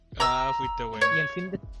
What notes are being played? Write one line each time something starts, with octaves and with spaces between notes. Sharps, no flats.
A#5 E6
C#5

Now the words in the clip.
Ah, fuiste bueno. Y el fin de